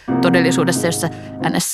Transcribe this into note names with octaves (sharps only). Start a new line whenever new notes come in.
C2 C3 F3 A#3
G#1 G#2 G#3
D#3 C4 F4